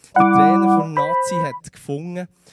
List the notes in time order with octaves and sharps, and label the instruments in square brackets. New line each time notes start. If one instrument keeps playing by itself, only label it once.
[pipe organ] G3 E4 [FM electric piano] F#5 D6
[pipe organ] C5 [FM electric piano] B5